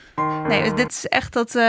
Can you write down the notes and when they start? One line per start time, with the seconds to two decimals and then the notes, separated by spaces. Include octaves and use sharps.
0.18 D#3 C6
0.45 D#2